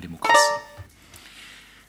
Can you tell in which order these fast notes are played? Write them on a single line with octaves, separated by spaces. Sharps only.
A4 A#5 D5